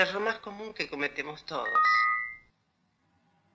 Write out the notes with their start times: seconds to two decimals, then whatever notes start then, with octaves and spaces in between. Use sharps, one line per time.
1.66 A#6
1.75 D#6
1.85 B6
1.95 C7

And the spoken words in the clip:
error más común que cometemos todos.